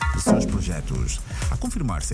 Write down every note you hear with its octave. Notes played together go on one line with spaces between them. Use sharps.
A#5 C#6 D#6 F6 A6 B6
F3 F#3 G#3 A3 B3 C4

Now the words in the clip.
dos seus projetos. A confirmar-se